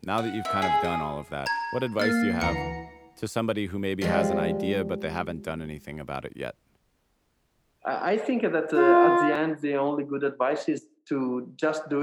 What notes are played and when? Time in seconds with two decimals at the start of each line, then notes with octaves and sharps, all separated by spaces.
0.18 F#5
0.45 E5
0.62 G#4
0.84 D#6
1.46 A#5 G#6
2.00 A#3 F6 A6 C7
2.40 D2 E3 F#5 A#5 C#7
4.01 F3 G3 G#3
8.75 F4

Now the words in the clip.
Now that you've kind of done all of that, what advice do you have to somebody who maybe has an idea but they haven't done anything about it yet? I think that uh, at the end, the only good advice is to just do